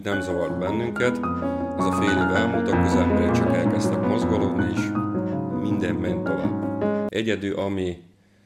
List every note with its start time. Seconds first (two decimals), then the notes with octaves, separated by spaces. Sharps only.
0.12 C#4 F#6
0.31 C#4
0.50 F2
0.67 G#3 A#5
0.86 G#3
0.96 F6
1.05 B3
1.23 F2 D#6
1.42 C#4
1.60 C#4
1.79 F#2 C#6
1.93 D#6
1.98 F#2
2.07 F#6
2.17 F#2 F6
2.35 A#3 F#6
2.54 A#3
2.73 F2
2.91 B3
3.10 G#3
3.29 A#2
3.46 C#4
3.65 G#2
3.84 F#3
4.03 B3
4.22 F2
4.40 F2
4.59 G#2 F#6
4.77 G#2 F6
4.95 G#2 D#6
5.15 F#3
5.32 C#3
5.51 B3
5.70 G#2
5.89 G#2
6.07 F#3
6.26 C#4 F6
6.44 G#2
6.63 C#4
6.81 G#3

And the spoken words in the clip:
nem zavart bennünket. Az a fél év elmúlt, akkor az emberek csak elkezdtek mozgolódni, és minden ment tovább. Egyedül, ami